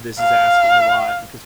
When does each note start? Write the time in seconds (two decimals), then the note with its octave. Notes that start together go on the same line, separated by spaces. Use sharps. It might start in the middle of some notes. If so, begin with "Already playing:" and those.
0.19 F5